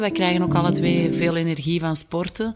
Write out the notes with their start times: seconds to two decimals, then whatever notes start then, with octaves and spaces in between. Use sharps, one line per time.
0.11 E4
0.29 E4
0.47 D3
0.66 G3
0.84 C4
1.03 E4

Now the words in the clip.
Wij krijgen ook alle twee veel energie van sporten.